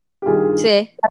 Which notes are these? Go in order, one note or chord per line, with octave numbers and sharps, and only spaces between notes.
G4
G2 D#3 F4 G#4